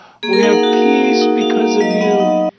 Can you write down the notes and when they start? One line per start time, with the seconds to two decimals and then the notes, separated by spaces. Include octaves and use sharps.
0.23 A#3 G#4
0.33 A#4
0.43 D#4 F5
0.53 F#5
0.63 F#4
0.82 A#3
1.02 A#3
1.21 D#4
1.41 F#4 F5
1.61 A#3
1.72 F5
1.81 F#3 D#5
1.91 D#5
2.01 B3 F#5
2.11 F#5
2.20 D#4